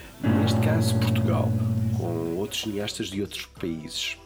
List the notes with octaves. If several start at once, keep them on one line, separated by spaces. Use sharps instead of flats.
G2 A#2 A3 C#4 D4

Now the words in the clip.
neste caso Portugal, com outros cineastas de outros países.